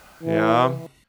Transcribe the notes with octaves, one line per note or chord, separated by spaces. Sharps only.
E3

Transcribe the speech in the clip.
Ja.